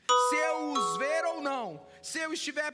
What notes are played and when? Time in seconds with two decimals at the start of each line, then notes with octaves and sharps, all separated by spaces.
0.09 B4 B5 D#6
0.43 F#5
0.75 G#4 C#6 E6
1.09 C#5 F#5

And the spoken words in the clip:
se eu os ver ou não, se eu estiver